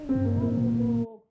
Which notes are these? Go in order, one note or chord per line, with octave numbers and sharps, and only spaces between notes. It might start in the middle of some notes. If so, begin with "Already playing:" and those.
C4
G2
A#3
A2
A#3
A#2